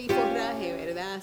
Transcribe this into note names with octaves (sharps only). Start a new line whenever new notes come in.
C#4 F4 G4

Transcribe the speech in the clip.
y forraje, ¿verdad?